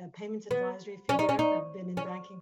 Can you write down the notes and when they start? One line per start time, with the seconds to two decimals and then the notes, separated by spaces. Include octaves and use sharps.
0.51 B3
1.09 C#4
1.19 D#4
1.29 C#4
1.39 D#4
1.97 C#4